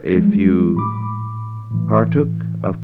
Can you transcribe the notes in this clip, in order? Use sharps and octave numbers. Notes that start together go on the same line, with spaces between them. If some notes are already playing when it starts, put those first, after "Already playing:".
F3 G3 G#3
A2 B5 D6
A2 E3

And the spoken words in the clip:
if you partook of